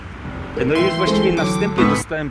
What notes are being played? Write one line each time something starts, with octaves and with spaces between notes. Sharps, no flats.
F1
A#4
E3 E5 G5 C6
G#3 A3 C4 G#4
D3 F#3 D6
G#2 B3 C4 C#6 E6 B6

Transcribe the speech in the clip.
No już właściwie na wstępie dostałem